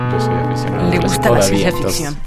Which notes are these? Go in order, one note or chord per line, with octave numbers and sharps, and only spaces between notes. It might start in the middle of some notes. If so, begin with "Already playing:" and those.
Already playing: B2
A3 G#4
D3
D2 G#4
G#4
C4
G#4
B3 B4
A5
F3
C6